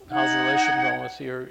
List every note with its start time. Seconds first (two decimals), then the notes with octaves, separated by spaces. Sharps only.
0.11 D#4 F#5 G#6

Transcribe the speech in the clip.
how's the relationship going with your